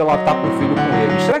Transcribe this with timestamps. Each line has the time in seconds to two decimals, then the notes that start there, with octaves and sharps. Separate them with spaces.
0.11 F#3 D#5
0.27 C4
0.44 A2
0.61 A2
0.76 D3 F#5
0.92 F#3
1.09 F#3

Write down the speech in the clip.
ela está com o filho com eles? Será